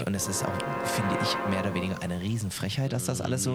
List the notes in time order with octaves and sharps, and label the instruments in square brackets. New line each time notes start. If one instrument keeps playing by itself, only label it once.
[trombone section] C2 F2 A#2 C#3 F#3 C5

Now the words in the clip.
ja. Und es ist auch, finde ich, mehr oder weniger eine Riesenfrechheit, dass das alles so